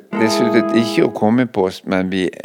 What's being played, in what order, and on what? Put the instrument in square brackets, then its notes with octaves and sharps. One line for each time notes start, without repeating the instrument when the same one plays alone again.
[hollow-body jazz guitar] G#3 A#3 A4 [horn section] E4 G#4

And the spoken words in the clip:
det sluttet ikke å komme post, men vi,